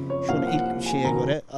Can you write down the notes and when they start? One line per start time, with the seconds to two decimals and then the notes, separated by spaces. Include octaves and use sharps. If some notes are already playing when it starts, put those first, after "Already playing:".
Already playing: F#1 F2 C#3
0.10 C#5
0.28 C2 C3 F3 A#3 F5
0.47 F#5
0.86 G#5
1.04 F#1 F#2 D#3 A#5